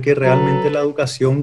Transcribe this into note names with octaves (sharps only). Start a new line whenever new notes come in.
F#3 A4 B4 A#5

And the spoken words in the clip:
que realmente la educación